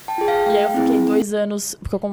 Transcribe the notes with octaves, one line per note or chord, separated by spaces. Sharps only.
G5 A5
F4 G#4
F5 G5
A3 F5 G5
C4 E4 G#4
C4